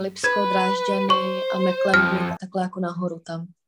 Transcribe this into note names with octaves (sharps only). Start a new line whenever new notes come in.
B4 G#6
C5 C#6
F2 F3 F6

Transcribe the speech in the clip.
Lipsko, Drážďany a Mecklenburg a takhle jako nahoru tam.